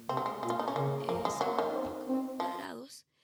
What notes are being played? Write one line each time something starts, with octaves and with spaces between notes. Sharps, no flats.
C3 C4
F#3
G#3
A#2 G#3
F4
D#4
C#4
C#3 A#3
F3 A#3
G#3
F#3 A#3
D#3
C4
C4
F3